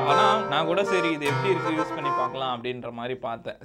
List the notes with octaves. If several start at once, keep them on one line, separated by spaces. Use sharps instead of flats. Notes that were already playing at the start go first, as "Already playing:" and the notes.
Already playing: C3 G3 A#3
A4 C5
A#4 D5
C3 E3 A#3
A#4
A4 C5
A4 C5
E4
F4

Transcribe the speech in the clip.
ஆனால் நான் கூட சரி இது எப்படி இருக்குது யூஸ் பண்ணி பார்க்கலாம் அப்படின்ற மாதிரி பார்த்தேன்.